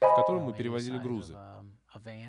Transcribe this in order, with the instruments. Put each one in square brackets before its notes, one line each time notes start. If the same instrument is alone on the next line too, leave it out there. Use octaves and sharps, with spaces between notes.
[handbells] C5 D#5 G#5 B5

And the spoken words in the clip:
в котором мы перевозили грузы.